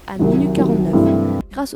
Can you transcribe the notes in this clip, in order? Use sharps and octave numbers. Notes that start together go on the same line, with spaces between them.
C2 C3 D#3 F#3
C2 C3 D#3 F#3
G2 E3 A3 C4 E4